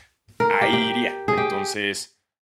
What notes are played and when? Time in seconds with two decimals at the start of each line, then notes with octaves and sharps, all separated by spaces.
0.40 A#4
0.61 G4
0.73 G4
1.28 G#4
1.37 G4